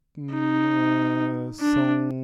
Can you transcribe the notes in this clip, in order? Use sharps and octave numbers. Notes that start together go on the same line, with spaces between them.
D#4
D4